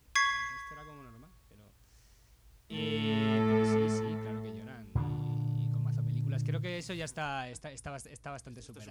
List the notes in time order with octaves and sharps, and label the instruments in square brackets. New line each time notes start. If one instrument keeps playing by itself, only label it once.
[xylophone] C#6 G#6 B6 C7
[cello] A2 A4
[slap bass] A#2 D3 C#4 D4